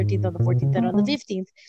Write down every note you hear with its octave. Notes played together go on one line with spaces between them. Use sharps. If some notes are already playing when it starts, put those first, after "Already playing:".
Already playing: G#2
A#2
B2
C#3
A#3
G#3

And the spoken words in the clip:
13th, on the 14th, and on the 15th,